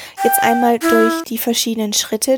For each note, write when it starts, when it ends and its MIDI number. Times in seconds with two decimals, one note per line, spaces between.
0.19 0.65 79
0.82 1.16 64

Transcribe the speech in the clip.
jetzt einmal durch die verschiedenen Schritte.